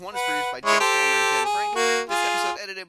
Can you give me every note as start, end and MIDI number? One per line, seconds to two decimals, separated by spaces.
0.14 0.51 71
0.14 0.51 78
0.65 0.79 56
0.65 0.79 64
0.65 0.79 73
0.80 1.42 67
0.80 1.42 69
0.80 1.42 72
1.45 1.74 68
1.75 2.00 58
1.75 2.00 66
2.09 2.52 65
2.09 2.52 68